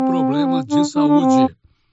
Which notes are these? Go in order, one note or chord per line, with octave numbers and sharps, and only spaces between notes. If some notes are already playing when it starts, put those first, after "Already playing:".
Already playing: C4
D4
C4
D4
D4
D4
C4